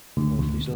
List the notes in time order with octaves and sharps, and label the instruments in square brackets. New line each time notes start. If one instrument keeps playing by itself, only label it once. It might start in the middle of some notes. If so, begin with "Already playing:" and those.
[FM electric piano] D2
D2